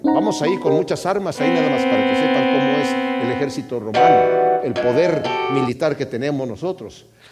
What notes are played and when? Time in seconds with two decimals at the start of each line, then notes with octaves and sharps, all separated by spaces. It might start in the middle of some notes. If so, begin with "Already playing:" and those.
0.04 C#4 D#4 C5 F#5 A#5
0.43 B3 B5
0.66 G4 A#4 D#5 G5
1.37 B3 C4
3.94 D#3 E3 G3 B3 F#4 F#5
4.76 F2 G#3 A4
5.24 F#4 G4 A4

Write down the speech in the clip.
Vamos ahí con muchas armas ahí nada más para que sepan cómo es el ejército romano, el poder militar que tenemos nosotros.